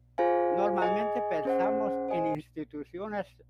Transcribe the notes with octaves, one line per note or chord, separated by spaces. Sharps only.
F4 G#4 C5 F5 G#5
G#4 D#5 G#5
C#4 G#4 C5 F#5
G#4 C5 D#5 G#5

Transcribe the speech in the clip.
normalmente pensamos en instituciones,